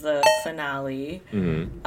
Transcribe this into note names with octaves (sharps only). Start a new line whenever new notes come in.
D#5 A5